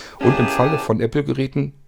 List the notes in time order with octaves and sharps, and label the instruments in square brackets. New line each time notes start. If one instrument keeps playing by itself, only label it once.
[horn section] A#3 B3 A5 [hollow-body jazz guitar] C#4 E4 [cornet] G4 [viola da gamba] G#4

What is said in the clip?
und im Falle von Apple-Geräten